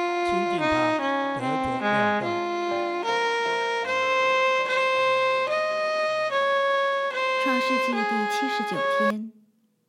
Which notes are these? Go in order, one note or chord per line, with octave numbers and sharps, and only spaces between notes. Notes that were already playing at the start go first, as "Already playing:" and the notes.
Already playing: F4
D#4
C#4
C4
G#3
F4
A#4
C5
C5
D#5
C#5
C5
G#4
C#5